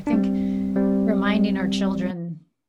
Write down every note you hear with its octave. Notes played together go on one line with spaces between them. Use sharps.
D4
G3 C4
G3 C4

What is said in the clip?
think reminding our children